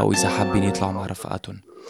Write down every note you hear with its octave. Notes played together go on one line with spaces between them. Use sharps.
F#3 A#3 C4 A5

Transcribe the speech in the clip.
أو إذا حابين يطلعوا مع رفقاتهم.